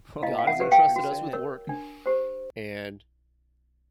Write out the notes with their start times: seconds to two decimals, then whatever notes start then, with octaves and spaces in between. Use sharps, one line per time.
0.23 E4 D#5 F5
0.38 F5
0.47 E5 F#5
0.60 G4 B4
0.71 F5 G5
0.96 F#4
1.33 A#4 C#5
1.69 D4
2.06 G4 C5